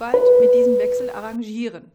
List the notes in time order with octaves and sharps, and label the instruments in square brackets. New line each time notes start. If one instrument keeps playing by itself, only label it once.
[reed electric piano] B4